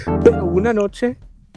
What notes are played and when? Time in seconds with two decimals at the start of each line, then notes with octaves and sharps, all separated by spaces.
0.07 E2 D3 G3 A4
0.33 F5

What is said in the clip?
Pero una noche